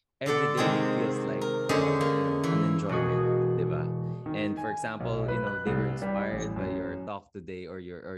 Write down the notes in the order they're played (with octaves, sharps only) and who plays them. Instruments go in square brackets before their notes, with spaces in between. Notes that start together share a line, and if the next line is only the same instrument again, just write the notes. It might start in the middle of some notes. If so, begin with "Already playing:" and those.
[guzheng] D3 A4 D5 F#5
C3 D#3 G#3 C4 G#4
A#4
D3 C#4 G#4 C5 D#5
A#3
E3
[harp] E1 A#3 F#4 G#4
[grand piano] D#3
G#5
B1
B4
F#6
C2
G3
A1
F#2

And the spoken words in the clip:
every day feels like uh, you know an enjoyment, diba? And for example, you know they were inspired by your talk today or your or